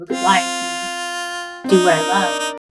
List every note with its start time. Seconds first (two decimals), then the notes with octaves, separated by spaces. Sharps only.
0.09 C4 F4
1.64 C4
1.69 D4 D#4
1.96 A#4
2.22 D5
2.39 D#4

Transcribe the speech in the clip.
a good life and do what I love.